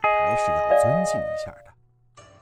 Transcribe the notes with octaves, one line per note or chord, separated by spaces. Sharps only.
G#4 D#5
D5 E5 F5